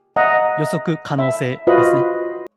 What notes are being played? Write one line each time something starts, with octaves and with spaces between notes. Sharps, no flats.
D#5 E5 F#5 A#5
E5
F4 F#4 B4 C5 D#5 B5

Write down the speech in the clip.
予測可能性ですね。